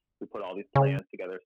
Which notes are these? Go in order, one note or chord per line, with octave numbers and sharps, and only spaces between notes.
C#3